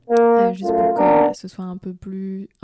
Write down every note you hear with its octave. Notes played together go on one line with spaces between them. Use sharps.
A#3
F#2 A3 F4
A#3 B3 C#4 D4 A#4